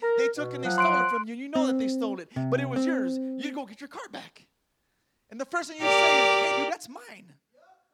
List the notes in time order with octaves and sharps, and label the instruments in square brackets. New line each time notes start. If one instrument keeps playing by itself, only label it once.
[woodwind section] A#4
B2
F3 F#3 F#5
[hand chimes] C6 F#6 D7
[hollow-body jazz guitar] C4
C3
C4
[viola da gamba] G4 A#4 D5